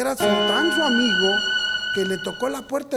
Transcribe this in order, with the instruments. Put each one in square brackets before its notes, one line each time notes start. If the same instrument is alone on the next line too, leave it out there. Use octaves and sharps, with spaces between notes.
[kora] G#3 F4 [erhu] F#6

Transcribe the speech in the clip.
era tan su amigo que le tocó la puerta